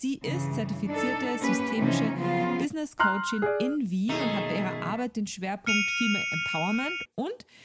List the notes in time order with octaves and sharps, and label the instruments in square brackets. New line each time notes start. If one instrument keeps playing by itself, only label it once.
[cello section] G2 C#3 E3
D4 D#4 A4
A#3 C#4 G4 B4
C3 E3 F3 C#4 D#4
C#3 F3 F#3 B3 F4
[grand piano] A#5 C6 F6 F#6
G#4 D5
[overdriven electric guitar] B2 D#3 [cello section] F#3 A#3 G#4 [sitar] A3 [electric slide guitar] D#5 A#5
[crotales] F6 C#7 D#7 F7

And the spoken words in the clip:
Sie ist zertifizierte systemische Business Coachin in Wien und hat bei ihrer Arbeit den Schwerpunkt Female Empowerment und